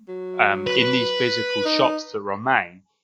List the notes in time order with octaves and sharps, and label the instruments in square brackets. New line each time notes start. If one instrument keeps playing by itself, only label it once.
[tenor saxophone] F#3
[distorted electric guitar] B4
[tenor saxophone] D#4